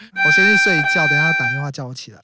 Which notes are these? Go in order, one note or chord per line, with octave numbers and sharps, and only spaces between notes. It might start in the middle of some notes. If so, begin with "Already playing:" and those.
G5
G5